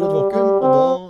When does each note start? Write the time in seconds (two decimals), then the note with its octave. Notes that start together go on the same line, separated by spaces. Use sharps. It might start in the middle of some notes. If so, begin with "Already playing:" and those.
Already playing: G3
0.32 G3
0.61 C4